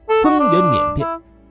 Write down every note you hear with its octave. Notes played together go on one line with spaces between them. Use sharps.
A4
F#4
D4
E4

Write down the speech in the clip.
增援缅甸，